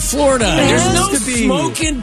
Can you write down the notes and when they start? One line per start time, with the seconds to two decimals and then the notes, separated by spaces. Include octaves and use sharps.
0.58 A#2 F3 C4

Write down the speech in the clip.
Florida. There's no to be. smoking